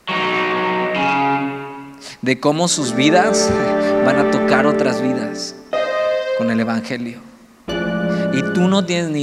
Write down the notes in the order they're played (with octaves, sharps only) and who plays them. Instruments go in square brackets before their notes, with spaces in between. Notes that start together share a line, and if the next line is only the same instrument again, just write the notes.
[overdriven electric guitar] F#3 D#4
C#3
[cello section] F#3 A3 D4 G4 A4
[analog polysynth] C5 [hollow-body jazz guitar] D#5
[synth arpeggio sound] A1 F3 G#3 D5 F#6